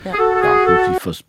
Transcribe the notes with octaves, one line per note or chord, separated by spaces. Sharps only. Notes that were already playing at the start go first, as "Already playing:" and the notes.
G#4
F#4 A4
A4
G#4
A4